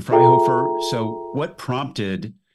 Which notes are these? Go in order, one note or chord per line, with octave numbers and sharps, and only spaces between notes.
F4 G#4 A4 E5 G5 A#5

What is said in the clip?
Fryhofer, so what prompted